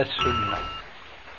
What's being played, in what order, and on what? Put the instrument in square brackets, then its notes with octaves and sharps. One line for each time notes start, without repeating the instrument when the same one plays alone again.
[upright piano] E6 F7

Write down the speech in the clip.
السنة